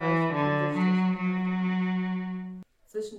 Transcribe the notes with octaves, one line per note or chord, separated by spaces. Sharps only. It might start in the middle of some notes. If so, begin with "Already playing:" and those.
Already playing: E3
D3
F#3
F#3